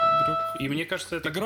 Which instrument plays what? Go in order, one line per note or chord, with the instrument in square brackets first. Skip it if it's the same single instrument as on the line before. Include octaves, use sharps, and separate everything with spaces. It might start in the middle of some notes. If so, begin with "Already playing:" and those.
Already playing: [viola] E5